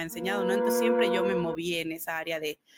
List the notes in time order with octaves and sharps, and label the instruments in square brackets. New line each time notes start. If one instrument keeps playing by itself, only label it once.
[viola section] A#3 F4 B4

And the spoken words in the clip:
ha enseñado, ¿no? Entonces siempre yo me moví en esa área de,